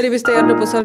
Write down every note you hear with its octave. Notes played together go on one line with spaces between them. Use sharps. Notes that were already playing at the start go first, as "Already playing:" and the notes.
F6
A#2 A#3 D#4 D#6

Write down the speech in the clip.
kdybyste Jardo poslal